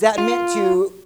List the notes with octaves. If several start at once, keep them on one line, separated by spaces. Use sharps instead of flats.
F4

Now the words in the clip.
that meant to